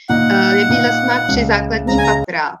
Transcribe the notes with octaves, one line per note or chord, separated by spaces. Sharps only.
A#2 A#3 D#4 F#5
A#2 A#3 D#4
C#2 C#3 G#3
C#2 C#3 G#3 A#5
G#5
A#5